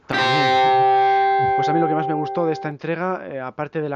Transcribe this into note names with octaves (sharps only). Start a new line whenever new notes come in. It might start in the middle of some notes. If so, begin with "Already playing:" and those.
G4 C5